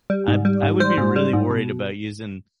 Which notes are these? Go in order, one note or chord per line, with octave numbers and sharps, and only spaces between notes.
G3
G#2
G3
G#2
G3 C5
G#2
G3
G#2
B2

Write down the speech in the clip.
I, I would be really worried about using